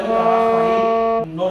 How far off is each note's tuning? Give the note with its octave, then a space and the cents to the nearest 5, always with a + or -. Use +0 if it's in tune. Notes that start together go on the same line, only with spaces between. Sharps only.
A#3 -45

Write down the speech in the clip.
el trabajo ahí, no